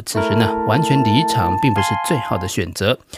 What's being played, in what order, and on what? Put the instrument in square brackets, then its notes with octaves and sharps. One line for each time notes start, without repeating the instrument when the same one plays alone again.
[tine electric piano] A3 E4 A#4 [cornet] A5
[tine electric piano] F5 G#5 C6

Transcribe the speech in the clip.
此时呢，完全离场并不是最好的选择，